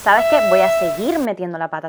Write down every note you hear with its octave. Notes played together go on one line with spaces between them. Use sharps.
E5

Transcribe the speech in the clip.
¿Sabes qué? Voy a seguir metiendo la pata.